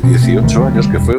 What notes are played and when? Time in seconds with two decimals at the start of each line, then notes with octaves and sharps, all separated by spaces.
0.03 B2 C4
0.23 A3
0.42 C#2 D#3 A3
0.58 C#3 G3
0.75 G3
0.91 E1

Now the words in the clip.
18 años que fue